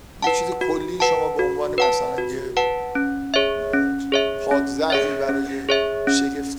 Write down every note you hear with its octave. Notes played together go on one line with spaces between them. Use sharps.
B4 F#5 A5
F#4
B4 F#5 A5
F#4
B4 F#5 A5
F#4
B4 F#5 A5
C#4
G#4 C#5 E5
C#4
G#4 C#5 E5
C#4
G#4 C#5 E5
C#4
G#4 C#5 E5
C#4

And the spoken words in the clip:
یه چیز کلی شما به عنوان مثلا یه پادزهری برای شگفت